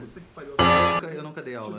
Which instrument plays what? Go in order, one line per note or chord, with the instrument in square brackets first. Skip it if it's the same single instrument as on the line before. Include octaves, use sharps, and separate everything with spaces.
[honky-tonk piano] F2 F#7 [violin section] G#4 D5 [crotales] D6